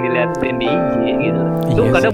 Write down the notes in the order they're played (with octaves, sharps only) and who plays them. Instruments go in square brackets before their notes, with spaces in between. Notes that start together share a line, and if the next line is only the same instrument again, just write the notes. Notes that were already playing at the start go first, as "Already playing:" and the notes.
Already playing: [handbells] F4 A4 C5 F5 A5
[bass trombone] E3
C3
[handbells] A#3 D4 A4 D5 G5
[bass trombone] E3
[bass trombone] C3 [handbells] D4 G4 C5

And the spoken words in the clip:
diliatin di IG gitu. Lu Iya kadang